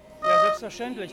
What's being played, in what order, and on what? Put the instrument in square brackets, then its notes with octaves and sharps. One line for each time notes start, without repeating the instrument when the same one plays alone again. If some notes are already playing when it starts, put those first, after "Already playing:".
[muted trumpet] D#5